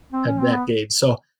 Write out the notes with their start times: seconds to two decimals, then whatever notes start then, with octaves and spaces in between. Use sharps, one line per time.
0.12 C4
0.26 C#4
0.40 C4
0.53 B3